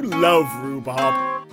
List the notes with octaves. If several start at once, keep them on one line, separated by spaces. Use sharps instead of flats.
C#4
C4 C#5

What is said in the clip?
love rhubarb.